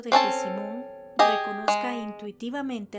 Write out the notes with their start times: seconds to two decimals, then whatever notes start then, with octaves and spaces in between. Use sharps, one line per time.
0.12 C4 C#4 A4 A5
1.19 G4 G#4 D#5
1.68 G#3